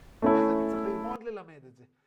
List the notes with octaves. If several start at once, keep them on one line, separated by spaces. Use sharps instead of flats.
A3 C#4 E4 A4